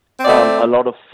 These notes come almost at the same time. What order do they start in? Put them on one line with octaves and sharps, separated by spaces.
C4 D5 A3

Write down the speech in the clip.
um, a lot of